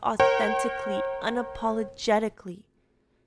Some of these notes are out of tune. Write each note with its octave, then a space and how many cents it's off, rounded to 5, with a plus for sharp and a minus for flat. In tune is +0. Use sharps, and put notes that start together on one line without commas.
A#4 +0 C#5 -45 G5 -45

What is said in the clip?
authentically, unapologetically.